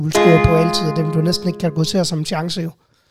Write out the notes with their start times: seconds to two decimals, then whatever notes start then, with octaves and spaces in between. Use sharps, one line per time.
0.15 G#3 F4 G#4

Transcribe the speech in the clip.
vil score på altid, og det vil du næsten ikke kategorisere som en chance jo.